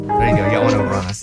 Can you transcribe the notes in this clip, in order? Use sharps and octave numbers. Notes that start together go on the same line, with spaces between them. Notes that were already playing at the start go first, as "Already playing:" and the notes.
Already playing: G#2 D#3 G3
G#4 G#5
D#4 D#5
D4 D5
B4
C4 C5
B3 B4